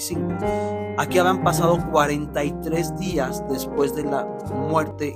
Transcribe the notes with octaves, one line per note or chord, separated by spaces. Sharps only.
F3
G3
G#3
C3
C3
D#3
F3
G3
F3
D#3
F3
G#3
C4
A#3
G#3
G3
G#3
A#3